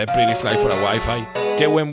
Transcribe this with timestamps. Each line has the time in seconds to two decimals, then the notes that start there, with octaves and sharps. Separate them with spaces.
0.08 F3
0.28 F#3
0.50 G#3
0.70 F#3 A3
1.35 G#3 B3